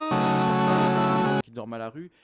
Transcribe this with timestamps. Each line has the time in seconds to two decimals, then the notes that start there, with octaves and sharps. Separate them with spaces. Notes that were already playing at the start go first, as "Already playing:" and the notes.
Already playing: D#4
0.11 C#3 F#3 A3
0.67 D#4
0.96 E4
1.25 C#3 G#3 F#4